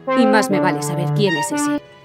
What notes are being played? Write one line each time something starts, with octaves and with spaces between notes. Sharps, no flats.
C4
D3
A#5
D4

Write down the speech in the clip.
Y más me vale saber quién es ese.